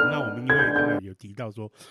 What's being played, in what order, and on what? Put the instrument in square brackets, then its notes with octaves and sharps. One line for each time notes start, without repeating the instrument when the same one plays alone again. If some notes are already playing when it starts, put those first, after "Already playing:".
Already playing: [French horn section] D#3 B3 D4 [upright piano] F6
[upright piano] G#6
[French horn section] G2 D3 G#3 B3 D4 [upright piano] G6
[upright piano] G6